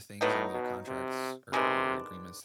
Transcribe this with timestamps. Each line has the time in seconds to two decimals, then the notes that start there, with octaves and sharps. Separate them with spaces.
0.21 A2 F#3 B3 D#4
0.54 B2
0.87 C3
1.53 C3 D#3 G#3 B3 D4